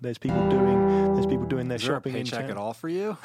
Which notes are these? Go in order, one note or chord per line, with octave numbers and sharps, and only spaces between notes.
E2 E3 G3 F5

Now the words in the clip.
There's people doing. There's people doing their Is there a shopping paycheck at all for you?